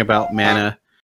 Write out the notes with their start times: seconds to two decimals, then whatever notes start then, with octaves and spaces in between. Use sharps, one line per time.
0.14 F5
0.34 G5
0.44 A2